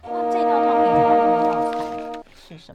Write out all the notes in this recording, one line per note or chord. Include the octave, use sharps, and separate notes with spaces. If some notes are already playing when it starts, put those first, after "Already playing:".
A#3 D#4